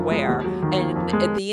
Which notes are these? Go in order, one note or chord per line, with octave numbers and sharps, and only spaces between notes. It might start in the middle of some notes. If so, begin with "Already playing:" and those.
Already playing: F#1 F#2 F3
G#3
D#2
F#3
D#3
A#3
F2
G#3